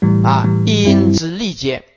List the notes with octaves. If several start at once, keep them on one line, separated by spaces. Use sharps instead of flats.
A2 E3 G3
A2 E3 G3
G2 G3 C4 E4